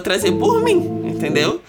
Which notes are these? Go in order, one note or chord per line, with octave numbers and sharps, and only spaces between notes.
G2 E3 A3 A4
E4
A2 E3 A3 F4
C3 E3 G3 B3